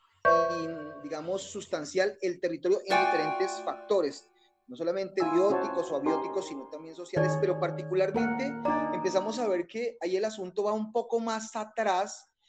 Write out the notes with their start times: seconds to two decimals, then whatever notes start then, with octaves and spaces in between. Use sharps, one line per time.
0.25 B4 C5 D5 E5 C#6 G6
2.90 A3 F4 F#4 D5 G5 G#5
5.20 E4 F4 E5 G#5 E6
5.50 C#4 F#4 C5 C#5 A5
6.05 C#4 D#4 G4 A#4 G#5 C6
7.16 D#3 D#4 G#4 C#5 D5
8.14 A#3 A#4 F#5
8.65 D4 D#4 D5 A#5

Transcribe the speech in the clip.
y, digamos, sustancial el territorio en diferentes factores, no solamente bióticos o abióticos, sino también sociales, pero particularmente empezamos a ver que ahí el asunto va un poco más atrás